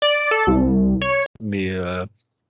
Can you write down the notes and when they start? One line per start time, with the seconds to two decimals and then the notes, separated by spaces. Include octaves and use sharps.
0.02 D5
0.31 A4
0.47 C2
1.01 C#5